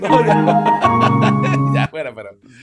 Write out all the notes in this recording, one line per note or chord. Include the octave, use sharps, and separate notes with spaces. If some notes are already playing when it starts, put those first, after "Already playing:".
D#3 A#5
G#3 G#5
G#3 F5
G#3 A#5
A#2 C#6
C#3 C#6
G#3
C#3
C#3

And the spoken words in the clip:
No, Cabrera. ya. ya, bueno, pero.